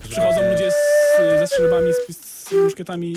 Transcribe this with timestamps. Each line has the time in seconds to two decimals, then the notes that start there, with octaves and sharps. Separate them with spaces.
0.15 E5
0.38 D5
1.51 C#5
1.57 B4
2.52 G4